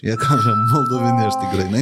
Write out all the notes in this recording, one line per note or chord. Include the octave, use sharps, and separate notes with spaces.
E6
C4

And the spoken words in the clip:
E ca moldovenește grăină.